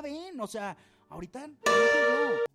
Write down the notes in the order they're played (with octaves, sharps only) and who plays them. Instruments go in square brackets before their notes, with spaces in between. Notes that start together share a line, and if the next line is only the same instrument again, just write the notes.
[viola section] A#4 [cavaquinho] D5